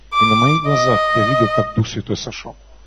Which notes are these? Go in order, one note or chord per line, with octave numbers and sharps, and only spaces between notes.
D6
D#5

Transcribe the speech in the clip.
И на моих глазах я видел, как Дух Святой сошел